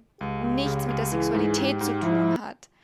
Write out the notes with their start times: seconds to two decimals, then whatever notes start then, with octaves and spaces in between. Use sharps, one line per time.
0.21 C#2 G4
0.44 C#2
0.66 C#3
0.89 C#2
1.12 E3 G#4
1.35 G#2
1.58 G#2 G4
1.81 G#2
2.02 F3 E4